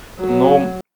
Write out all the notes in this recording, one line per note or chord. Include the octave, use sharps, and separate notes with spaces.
F#3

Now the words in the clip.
Но